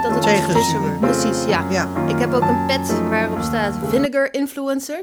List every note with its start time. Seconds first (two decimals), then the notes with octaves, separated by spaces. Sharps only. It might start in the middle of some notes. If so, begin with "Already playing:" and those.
Already playing: F2 A5
0.09 D#3 A3 C#4 F4
0.24 A5
0.55 F2 A#5
1.02 C#3 A3 C4 F4
1.49 F#2
1.95 D#3 A#3 C#4 F4
2.42 F#2 A5
2.89 F3 A3 D#4
3.36 D#2
3.82 C#3 A3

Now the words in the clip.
Dat het frisser wordt. Precies, ja. ja. Ik heb ook een pet waarop staat vinegar influencer.